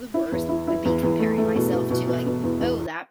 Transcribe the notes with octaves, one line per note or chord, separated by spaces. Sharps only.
E4
E2
E4
E4
E2
E2
A3
A3
B2
B2
B2
B2
B2
E2
E2